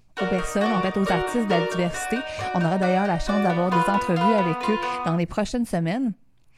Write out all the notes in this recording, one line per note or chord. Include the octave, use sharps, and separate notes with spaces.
F#4 A#4 D5
D#4
F#4 A#4 D5
D#4
F#4 A#4 D5
D#4
F#4 A#4 D5
D#4
F#4 D5
D#4
F#4 D5
D#4
F#4 D5
D#4
F#4 D5
B3
F4 B4
B3
F4 B4
B3
F4 B4
B3